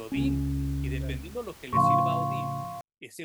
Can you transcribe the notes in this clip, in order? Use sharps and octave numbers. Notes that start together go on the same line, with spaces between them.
C#2 C#4
A2 C#3 F3 F5 C6 C#6